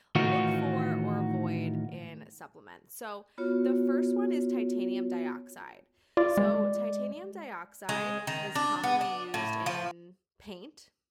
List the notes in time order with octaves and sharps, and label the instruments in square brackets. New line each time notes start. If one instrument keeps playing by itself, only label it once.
[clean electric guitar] A2 D#3 E3 D#4 F4 F#4
[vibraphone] B3 F4 F#4 C#5
[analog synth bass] F4 [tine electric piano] D5
[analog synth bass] G#3
[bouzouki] G#3
D#3
D4
B3
D4
A2
F3